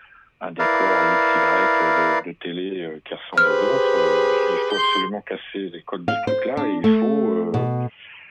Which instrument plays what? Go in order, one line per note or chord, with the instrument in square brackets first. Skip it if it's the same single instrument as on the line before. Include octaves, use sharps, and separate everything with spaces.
[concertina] E4 A#4 B4 D5 F5
[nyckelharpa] G4 G#4 [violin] B4 [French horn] C5 [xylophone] F6
[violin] C6 G6
[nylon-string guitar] F5
C5
D4
A3
B2